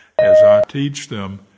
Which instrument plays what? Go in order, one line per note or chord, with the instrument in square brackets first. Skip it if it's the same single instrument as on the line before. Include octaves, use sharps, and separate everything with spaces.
[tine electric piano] D#5